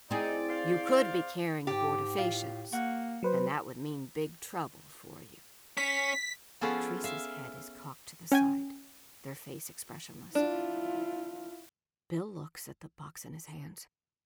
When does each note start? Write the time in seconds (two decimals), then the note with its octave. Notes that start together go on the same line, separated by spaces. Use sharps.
0.11 C4 D#4 E4 G#4 D5
0.49 C5 F5
1.67 G#2 G4 A5
2.18 A2 F4
2.72 A#3 F#5 C#6
3.23 F#3 B4 C5
5.77 C#4 B6
6.61 F3 B3 C#4 F4 G#4 A4
7.04 E5 F5
8.32 C#4 G5 G#5
10.35 D4 E4 F4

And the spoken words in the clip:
You could be carrying abortifacients, and that would mean big trouble for you. Trace's head is cocked to the side, their face expressionless. Bill looks at the box in his hands,